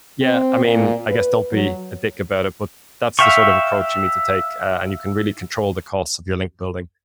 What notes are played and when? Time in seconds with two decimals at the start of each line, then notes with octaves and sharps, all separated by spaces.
0.21 C4
0.64 A#2
1.09 B4
1.52 F#3
3.19 E5 F5 G5 C#6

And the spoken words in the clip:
yeah, I mean, I guess don't be a dick about it, but that's the sort of approach you need to take. Uh, and you can really control the costs of your link building